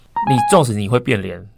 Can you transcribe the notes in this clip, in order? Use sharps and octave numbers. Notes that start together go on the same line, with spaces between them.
A#5
G#5
G#5